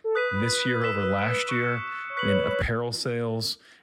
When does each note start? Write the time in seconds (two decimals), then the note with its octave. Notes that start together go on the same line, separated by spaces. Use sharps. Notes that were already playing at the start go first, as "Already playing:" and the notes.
0.04 A4
0.15 B4 D#6 F#6 B6 D#7
0.82 E6 B6 E7
1.49 C#6 F#6 C#7
2.10 C#5
2.17 B4 F#6 B6 F#7
2.42 B4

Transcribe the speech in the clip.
this year over last year in apparel sales,